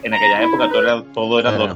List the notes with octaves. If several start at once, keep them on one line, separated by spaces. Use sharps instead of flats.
A#5
E4
D#4
B4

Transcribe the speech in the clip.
en aquella época. Todo era, todo era Claro.